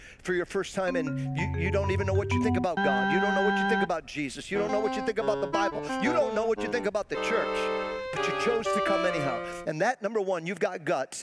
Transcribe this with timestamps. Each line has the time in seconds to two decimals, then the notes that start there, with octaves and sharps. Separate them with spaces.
0.88 C4
1.07 C#3
1.25 F#5
1.39 F2
1.54 G#4
1.66 F2
1.84 G2
2.00 F#2
2.15 G4
2.31 B3
2.45 F#5
2.77 G3 G5
4.54 E2
4.68 C4
4.84 C4
5.20 C#3
5.53 E4
5.71 D3
5.89 C4
6.04 B2
6.20 A3
6.57 G#2
6.72 G2
7.14 G3 D#4 A4 C5
8.16 C#3 D4 G4 G#4
8.65 G4 D5
8.86 E4
9.08 F3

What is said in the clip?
for your first time and you, you don't even know what you think about God. You don't know what you think about Jesus. You don't know what you think about the Bible. You don't know what you think about the church. But you chose to come anyhow. And that, number one, you've got guts.